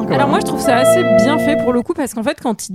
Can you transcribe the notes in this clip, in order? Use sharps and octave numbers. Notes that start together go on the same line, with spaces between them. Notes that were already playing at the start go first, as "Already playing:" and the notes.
Already playing: C#2 C3 F3 A3 C4
A#2 F3 A#3 E5
E5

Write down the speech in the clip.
hein, Alors même. moi je trouve ça assez bien fait pour le coup parce qu'en fait quand ils